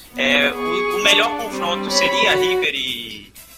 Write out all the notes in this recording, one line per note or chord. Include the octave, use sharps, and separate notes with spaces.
B3
G#4 C#6
D4
G3 C4
C#5 B5
F#4